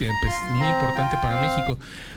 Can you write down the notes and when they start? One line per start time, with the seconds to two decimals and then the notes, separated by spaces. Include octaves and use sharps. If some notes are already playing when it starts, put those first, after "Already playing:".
0.09 A#5
0.26 F4 C6
0.43 C6
0.54 C6
0.60 C4 A#5
0.95 F4 G5
1.29 C4 F5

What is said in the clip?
pues, muy importante para México.